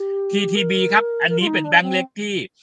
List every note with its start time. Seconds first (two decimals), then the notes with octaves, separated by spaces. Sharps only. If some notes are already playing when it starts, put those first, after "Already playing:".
Already playing: G4
0.55 A#4
1.28 A#4
1.39 F4
1.46 D#4
1.64 D4
1.82 C4